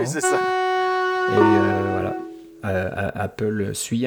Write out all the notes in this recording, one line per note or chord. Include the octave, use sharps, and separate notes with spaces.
F#4
E4 G#4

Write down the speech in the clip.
Oui, c'est ça. Et voilà, Apple suit.